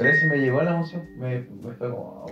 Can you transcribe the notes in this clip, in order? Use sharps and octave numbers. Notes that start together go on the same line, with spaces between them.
A#6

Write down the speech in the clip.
Pero ese me llegó a la emoción, me, me fue como...